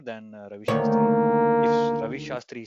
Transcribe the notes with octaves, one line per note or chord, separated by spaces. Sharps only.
D2 D#3 A#3 C#5